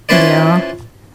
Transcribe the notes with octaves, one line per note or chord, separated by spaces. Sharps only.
C#4 E4 F4 B4 C5 D5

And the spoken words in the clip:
Joo.